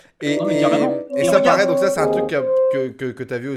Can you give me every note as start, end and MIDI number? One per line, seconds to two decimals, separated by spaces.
0.25 1.05 63
0.25 1.05 64
0.25 1.05 71
0.25 1.05 74
1.11 1.91 60
1.11 1.91 73
1.97 2.25 39
1.97 2.25 60
1.97 2.25 63
1.97 2.25 68
1.97 2.25 75
2.36 2.79 72